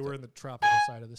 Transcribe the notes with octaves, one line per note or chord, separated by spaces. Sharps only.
G#5